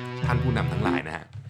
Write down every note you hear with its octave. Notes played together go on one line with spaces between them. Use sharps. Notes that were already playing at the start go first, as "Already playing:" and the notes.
Already playing: B2
E2 C3 D#3
C3 C4 F4